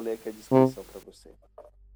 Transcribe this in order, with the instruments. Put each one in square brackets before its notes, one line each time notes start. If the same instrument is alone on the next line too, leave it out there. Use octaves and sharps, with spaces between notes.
[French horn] C3